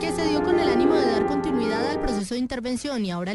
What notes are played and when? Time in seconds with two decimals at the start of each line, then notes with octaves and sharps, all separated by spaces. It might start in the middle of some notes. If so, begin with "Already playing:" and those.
Already playing: F3 C4 G4 G#4
0.20 G2 G#4
0.36 F4
0.52 D#4 G4
0.61 F4
0.67 G4
0.83 C4 G#4
0.94 G4
1.06 F4
1.15 F3 G4
1.47 G2 G#4
1.63 A#4
1.78 D#4
1.95 G4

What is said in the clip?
que se dio con el ánimo de dar continuidad al proceso de intervención y ahora